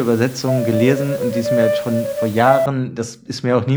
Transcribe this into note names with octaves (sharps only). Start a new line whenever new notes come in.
E5
D5
D5
B4
C#5
C#5
B4
C#5
D5
D5
C#5
D5
E5